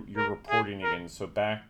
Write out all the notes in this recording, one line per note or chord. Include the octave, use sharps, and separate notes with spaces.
A#4
G#4
A#4